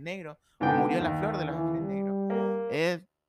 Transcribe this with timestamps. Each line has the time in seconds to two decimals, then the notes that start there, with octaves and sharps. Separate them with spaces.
0.61 G#2 D3 B3 G5
1.00 D#2 D#3
1.49 E3
1.80 G3
2.30 A#3